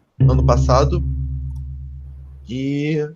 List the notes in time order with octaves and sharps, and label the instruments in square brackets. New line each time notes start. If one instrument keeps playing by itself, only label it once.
[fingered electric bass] C#2 C3